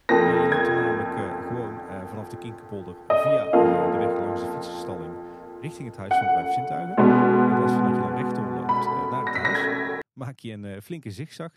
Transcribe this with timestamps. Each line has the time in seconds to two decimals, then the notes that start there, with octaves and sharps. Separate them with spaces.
0.09 F2 F3 A#3 A#6
0.52 G#6
3.10 D#5
3.53 F2 F3 A#3 F5
6.11 F#5
6.97 B2 G#3 B3
8.69 B5
9.27 A#6
9.35 B6
9.45 A#6
9.55 G#6